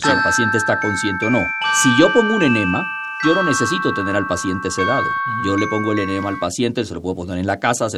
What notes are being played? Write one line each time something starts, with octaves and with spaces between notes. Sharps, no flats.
A5 E6 G6 A6
C#7
D7
A5 D6 G6 F#7
E7
C#6 E6 G6 B6
C#6 G6 C#7
C#7
B6